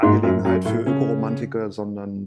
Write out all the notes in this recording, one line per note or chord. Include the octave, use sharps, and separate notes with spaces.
G#2 G#3
F#2 F#3
F#2 F#3
A2 A3
C#3 C#4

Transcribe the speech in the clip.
Angelegenheit für Ökoromantiker, sondern